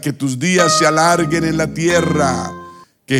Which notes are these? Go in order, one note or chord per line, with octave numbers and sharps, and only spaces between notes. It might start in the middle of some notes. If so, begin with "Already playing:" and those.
D#3 D#5
C#2
F2 C5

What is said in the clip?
que tus días se alarguen en la tierra que